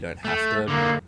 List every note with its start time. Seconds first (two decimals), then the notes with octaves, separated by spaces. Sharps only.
0.25 A3
0.68 D3 A#3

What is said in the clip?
don't have to